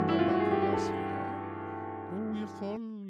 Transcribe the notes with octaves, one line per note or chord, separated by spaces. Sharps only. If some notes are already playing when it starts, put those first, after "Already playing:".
Already playing: G2 E3 A3 F#4
E4
F4
F#4
G#4
G4
G4
A4